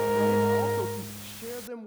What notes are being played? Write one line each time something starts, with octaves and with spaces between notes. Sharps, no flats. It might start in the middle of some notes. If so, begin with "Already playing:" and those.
Already playing: G#2 A#4